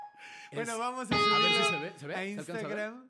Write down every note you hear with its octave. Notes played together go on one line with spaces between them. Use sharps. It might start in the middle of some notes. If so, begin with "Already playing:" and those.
Already playing: G#5
G#4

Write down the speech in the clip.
Bueno, Es- vamos a A ver subirlo si se ve. ¿Se ve? a. Instagram.